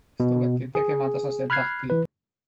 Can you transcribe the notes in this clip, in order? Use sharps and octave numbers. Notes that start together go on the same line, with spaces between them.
B2
G#4
B5 F6 F#6 G#6 C7
E3 B4